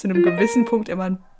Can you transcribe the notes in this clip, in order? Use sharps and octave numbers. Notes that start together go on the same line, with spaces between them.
F4
D#5
A#4